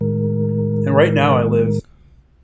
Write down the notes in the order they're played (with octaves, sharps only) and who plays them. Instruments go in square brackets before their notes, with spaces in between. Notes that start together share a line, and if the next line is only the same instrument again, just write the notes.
[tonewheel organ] A2 D#3 G#3 A#4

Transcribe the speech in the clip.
and right now I live